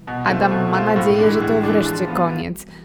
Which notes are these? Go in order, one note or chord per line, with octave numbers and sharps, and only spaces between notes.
B2
A3 C4 F4
B2
A3 C4 F4
A2
E3 G#3 D4
A2
E3 G#3 D4
F3
B3 F4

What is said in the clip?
Adam ma nadzieję, że to wreszcie koniec,